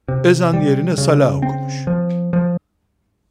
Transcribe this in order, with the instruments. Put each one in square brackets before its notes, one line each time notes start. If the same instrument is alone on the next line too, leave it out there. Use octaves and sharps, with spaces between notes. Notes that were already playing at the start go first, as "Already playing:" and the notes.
[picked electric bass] C3
G3
C#3
C4
F3
F3